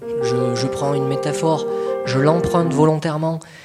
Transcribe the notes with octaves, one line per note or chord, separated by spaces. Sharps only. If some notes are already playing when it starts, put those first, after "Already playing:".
A#3
G4
C5
G3
A#3
G4
C5
G3
A#3
G4
C5
G3
A#3
F4
C3